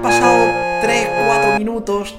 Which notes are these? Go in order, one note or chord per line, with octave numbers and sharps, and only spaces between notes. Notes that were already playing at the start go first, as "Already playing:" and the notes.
Already playing: A#2
G#5
F3 G#5
F3
C#3
C#3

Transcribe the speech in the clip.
pasado 3-4 minutos,